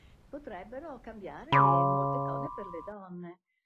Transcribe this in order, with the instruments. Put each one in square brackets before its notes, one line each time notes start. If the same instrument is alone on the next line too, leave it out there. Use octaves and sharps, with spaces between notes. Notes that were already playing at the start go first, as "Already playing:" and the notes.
[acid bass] C#3 [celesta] B5 C6 D6